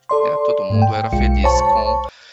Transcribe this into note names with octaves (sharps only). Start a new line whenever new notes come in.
A4 D5 C6
G#2 A3
G5
B1 G#3 F4 C#7
C5 C#5 A5 C#6